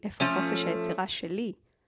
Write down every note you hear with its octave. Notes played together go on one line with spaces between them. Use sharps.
F3 A3 C#4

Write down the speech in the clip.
איפה חופש היצירה שלי?